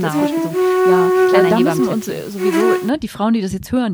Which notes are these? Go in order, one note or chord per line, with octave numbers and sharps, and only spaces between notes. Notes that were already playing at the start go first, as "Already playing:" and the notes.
D4
E4
F#4
F#4
E4
F#4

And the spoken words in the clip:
Bett ist frisch bezogen. Ja, Kleiner da müssen wir uns äh, sowieso, ne, die Frauen, die das jetzt hören,